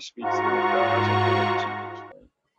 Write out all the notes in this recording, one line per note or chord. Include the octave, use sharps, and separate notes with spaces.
G#2 F4 F#4 A#5 C#6